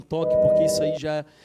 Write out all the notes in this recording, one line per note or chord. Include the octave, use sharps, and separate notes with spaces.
E2 D#3 G3 B4 D#5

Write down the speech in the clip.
toque, porque isso aí já